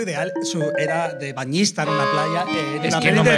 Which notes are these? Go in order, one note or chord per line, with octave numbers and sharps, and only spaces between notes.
C#5
E4
D5
C#5
F5
C5
G#3 C#5
D#4 G5
F#5